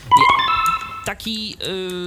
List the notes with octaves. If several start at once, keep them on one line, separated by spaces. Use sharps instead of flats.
B5
C6
C#6
A6
E6